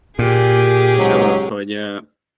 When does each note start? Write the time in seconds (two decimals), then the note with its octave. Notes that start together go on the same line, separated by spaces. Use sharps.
0.19 A#2 G4 G#4
0.98 C#2 G#2 F#3